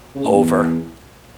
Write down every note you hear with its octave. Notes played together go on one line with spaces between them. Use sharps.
C#3
A2
E2